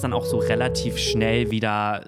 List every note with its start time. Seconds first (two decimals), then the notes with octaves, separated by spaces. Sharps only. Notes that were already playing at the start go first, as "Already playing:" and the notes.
Already playing: F#2 C#5
0.12 E3 B4
0.23 B4
0.30 F#2 A4
0.49 E3
0.68 C#2
0.86 B2
1.06 C#2 G#4
1.24 B2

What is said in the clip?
dann auch so relativ schnell wieder,